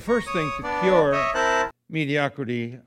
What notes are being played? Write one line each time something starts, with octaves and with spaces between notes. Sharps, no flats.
A#5 C#6
C#5 D#6
B3 D4 D5
C#5 D#5 E5
C4 E4 A#4 C5 A5 F#6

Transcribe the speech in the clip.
first thing to cure mediocrity,